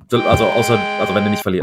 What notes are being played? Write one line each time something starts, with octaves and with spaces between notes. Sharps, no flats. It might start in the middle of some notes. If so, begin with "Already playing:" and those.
G#3 G5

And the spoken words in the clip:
also außer, also wenn du nicht verlierst.